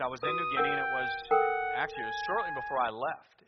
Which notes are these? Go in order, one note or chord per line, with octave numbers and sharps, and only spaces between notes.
F#4 B4 D#6
A#4 F#5 G5 E6
A4 A#4 F#5 G5
G#5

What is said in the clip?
I was in New Guinea, and it was actually it was shortly before I left.